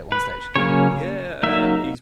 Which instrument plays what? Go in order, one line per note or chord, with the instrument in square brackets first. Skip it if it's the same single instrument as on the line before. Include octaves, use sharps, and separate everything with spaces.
[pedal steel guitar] B4
C#3 F#3 A#3 C#4 C#5
F#3 A#3 D#4 E5